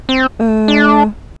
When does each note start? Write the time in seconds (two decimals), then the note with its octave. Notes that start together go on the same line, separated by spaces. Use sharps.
0.09 C4
0.68 D4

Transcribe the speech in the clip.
äh,